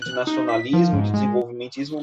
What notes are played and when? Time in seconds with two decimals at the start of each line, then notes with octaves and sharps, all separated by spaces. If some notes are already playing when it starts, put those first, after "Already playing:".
0.02 F#6
0.27 D#4
0.49 B6
0.73 F3
0.93 G#2
1.14 G#3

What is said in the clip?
de nacionalismo, de desenvolvimentismo,